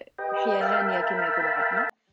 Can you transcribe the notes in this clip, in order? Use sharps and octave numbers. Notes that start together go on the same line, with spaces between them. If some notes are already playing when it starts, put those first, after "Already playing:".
G4 B4 D#5 G5
A#4 E5 F5 G5 A5 B5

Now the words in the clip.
الحياة هانية كما يقولوا عندنا.